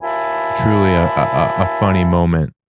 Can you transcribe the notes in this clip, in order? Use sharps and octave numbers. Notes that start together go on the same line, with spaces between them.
D#2 F4 E5 G#5 A5 B5